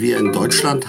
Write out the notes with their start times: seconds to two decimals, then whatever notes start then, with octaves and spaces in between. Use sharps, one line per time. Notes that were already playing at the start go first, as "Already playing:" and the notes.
0.17 F#4
0.25 E3 A3 D4 G4
0.50 G4
0.58 D3 F#3 C#4 A4